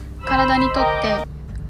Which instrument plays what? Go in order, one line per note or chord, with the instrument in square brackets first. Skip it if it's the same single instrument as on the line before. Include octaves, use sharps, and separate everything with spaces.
[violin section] C5 B5 E6
A#4 D#5 G5 D6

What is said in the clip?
体にとって